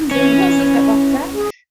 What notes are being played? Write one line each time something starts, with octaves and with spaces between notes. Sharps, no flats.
E3 C#4
G#4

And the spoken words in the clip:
avance de savoir ça?